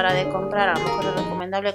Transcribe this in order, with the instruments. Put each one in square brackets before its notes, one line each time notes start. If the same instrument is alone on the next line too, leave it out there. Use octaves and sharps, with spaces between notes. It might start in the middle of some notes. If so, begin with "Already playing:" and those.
Already playing: [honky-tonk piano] A#3
[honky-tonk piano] D3 [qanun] G#4
[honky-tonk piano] D4
G3
A#3
[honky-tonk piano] D#2 [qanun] G#4
[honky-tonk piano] F4 [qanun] A#4
[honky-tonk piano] D#3 [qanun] G#4
[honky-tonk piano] F3 [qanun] D#4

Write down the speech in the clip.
hora de comprar a lo mejor es recomendable